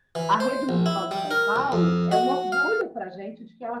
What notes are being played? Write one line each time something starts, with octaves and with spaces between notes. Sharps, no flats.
E3
C5
A#1
E4
G3
A#4
C2
F2
F#4
F5